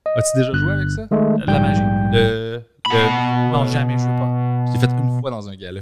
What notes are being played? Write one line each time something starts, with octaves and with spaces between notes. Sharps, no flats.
D#5
G1 G2 F#6
D#3 G#3 A3
A#1 G#2 G3 G5 G6
B2 B5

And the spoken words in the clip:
As-tu déjà joué avec ça? La magie? Le, le micro. non, euh, jamais, je veux pas. Je l'ai fait une fois dans un gala.